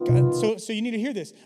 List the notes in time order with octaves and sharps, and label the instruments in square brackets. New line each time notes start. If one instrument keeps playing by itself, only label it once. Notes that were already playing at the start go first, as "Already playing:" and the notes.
Already playing: [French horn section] D#3 B3 F4
[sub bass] B2
C3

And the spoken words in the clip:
So, so you need to hear this.